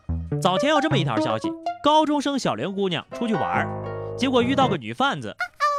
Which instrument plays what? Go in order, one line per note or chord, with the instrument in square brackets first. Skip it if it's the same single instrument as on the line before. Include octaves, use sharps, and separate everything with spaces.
[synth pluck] E2
D3
D5
G5
C#3
D#4
C#5
E4
F5
[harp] C4 C5 E5
G5 A#5 B5 C#6 F#6
G#1
A#4 C#5
F#2 B2
D3 A3 E4 C5 A#5